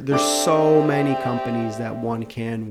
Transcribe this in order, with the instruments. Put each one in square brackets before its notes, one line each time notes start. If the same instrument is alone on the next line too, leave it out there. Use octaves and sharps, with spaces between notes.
[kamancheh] C4 G4 [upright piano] D4 A4 D6 [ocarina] E5